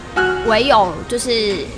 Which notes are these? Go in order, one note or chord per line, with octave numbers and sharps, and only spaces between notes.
F#4 G#5 F6 F#6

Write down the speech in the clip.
唯有就是。